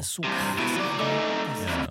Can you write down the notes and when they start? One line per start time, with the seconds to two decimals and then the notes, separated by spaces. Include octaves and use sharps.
0.25 G2 C3
0.59 B2 E3
0.77 F#3 D5
1.00 A3 D#4
1.68 C2 F2